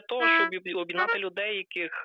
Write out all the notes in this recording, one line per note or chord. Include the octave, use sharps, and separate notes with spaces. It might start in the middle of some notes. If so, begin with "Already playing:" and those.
E4
F#4
A#4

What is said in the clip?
того, щоб об'єднати людей, яких